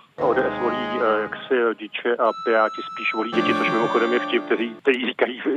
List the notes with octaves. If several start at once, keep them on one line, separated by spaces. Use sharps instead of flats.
D#2 C3 G#3 B4 G5
E6
F3 A3 D4 C#5 G5 D6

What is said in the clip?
ODS volí uh, jaksi rodiče a Piráti spíš volí děti, což mimochodem je vtip, kteří, kteří říkají